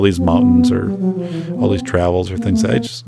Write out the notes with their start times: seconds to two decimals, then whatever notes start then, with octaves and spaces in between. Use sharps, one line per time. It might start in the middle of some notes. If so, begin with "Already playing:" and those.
0.16 C4
0.24 B3
0.84 G3
0.99 F#3
1.15 F3
1.30 E3
1.46 F3
1.56 B3
1.66 C4
2.36 A#3
2.50 A3
2.66 A#3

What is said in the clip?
these mountains or all these travels or things. I just,